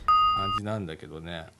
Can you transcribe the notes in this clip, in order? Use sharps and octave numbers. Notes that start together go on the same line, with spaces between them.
D#6